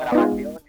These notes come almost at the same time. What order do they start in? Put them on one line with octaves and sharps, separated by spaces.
B3 D#4 F4 G#3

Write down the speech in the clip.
grabación.